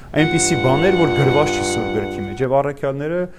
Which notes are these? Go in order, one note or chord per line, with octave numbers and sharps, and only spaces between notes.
G2 F4 F#5